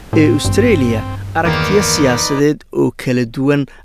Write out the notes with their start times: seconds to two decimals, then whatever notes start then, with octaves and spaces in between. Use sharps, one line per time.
0.13 A2 C4
0.45 G#1 G2
1.45 E2 D#3 A#3 D#4 B4 D5